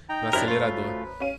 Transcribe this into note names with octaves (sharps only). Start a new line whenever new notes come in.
D#4 G5 A#5
F#2 D4 E4 A#4 C5 F7
A3 F4 B4
C#4 F5 D#7